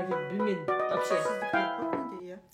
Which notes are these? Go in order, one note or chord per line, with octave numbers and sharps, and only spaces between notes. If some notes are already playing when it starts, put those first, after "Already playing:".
Already playing: F#4 C#5
B4
B4
F#4 D5
D#5
D5
B4
C#5 D#5
B4
G#5
E4 F5 G5
E4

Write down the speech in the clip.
екенін білмедім вообще. Сіздікілер көп менде иә.